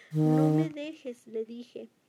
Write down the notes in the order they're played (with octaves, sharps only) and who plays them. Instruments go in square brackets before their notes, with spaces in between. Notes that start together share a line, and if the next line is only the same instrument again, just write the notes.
[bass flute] D#3